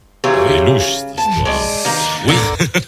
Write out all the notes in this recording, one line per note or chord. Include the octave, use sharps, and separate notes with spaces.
E3 F#3 G3 F4 G#4 C#5
C#3
A5
G#3 D5
D#3 A#3
D3 A#3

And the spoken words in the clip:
Ah oui. C'est louche cette histoire. Oui.